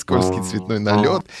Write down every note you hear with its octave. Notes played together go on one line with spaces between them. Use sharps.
F#2
G#2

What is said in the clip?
скользкий цветной налет,